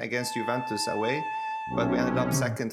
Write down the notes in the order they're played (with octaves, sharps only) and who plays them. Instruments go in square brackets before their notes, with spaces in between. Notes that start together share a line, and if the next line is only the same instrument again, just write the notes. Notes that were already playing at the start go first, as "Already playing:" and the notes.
[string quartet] A5
[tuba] B1 [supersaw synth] C3 C#4